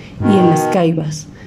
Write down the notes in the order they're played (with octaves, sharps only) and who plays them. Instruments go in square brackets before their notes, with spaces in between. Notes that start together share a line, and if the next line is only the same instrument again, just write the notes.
[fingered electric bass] G#2 [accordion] B2 D#3